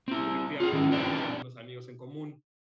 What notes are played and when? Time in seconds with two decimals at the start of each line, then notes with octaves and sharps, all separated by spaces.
0.08 C4 E4
0.60 F4 G#4
0.72 D3 D#3 C#4 E4
0.91 C4 D4 E4 B4 D5 G5